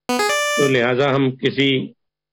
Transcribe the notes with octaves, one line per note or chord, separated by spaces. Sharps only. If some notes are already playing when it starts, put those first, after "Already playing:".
B3
G#4
D5